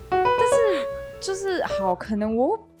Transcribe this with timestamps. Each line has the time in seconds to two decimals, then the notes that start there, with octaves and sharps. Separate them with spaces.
0.12 F#4
0.25 B4
0.38 B4
0.52 C#5
1.70 D5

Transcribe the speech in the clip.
但是就是好，可能我